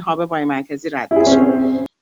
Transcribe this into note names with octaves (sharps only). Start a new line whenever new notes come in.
E4
G#4
C5
C#4
C4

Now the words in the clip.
هاب بای مرکزی رد بشه.